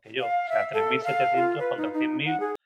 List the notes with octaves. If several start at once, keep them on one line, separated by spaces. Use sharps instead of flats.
F5
E5
A4
F5
F4
B4
D#4
D#4
F#5
G#4